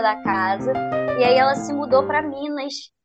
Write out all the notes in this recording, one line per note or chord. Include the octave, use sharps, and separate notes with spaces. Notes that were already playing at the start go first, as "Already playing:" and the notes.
Already playing: C4 F5
A2
C3
F5
C3 D#5
D5
A2 F5
A2
G2